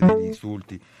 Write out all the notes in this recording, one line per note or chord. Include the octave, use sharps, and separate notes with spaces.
F#3
A3